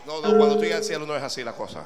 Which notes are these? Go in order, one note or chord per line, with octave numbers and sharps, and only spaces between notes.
G#3 G#4 A4